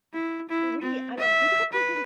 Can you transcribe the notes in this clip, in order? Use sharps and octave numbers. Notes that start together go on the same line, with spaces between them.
E4
E4
C4
E5
B4